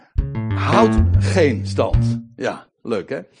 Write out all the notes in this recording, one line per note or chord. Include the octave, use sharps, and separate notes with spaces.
C#3
A2
G2
A#2
A2
F2
G2
A#2